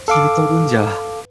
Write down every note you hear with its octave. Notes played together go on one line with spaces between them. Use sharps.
A4 F5 D6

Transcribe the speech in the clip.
消えとるんじゃ。